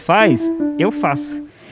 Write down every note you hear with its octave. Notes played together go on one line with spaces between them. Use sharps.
E4
E4
D4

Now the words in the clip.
faz, eu faço.